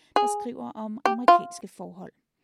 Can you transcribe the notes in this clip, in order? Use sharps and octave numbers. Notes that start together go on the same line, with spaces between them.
G#4
G4
F4